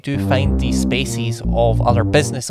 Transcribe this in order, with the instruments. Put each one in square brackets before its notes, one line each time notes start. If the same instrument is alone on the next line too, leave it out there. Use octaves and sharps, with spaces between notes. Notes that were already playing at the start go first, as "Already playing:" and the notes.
[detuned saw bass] G2
C2
A#2
A#1
G2
A#2